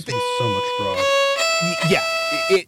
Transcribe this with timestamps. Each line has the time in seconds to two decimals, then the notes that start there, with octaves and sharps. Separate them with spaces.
0.11 B4
0.95 C#5
1.37 E5
1.79 E5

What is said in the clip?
think so much fraud. Yeah, it,